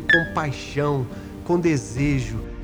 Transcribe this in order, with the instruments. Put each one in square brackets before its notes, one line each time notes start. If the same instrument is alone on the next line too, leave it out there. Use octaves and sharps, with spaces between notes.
[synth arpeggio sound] G#6 A6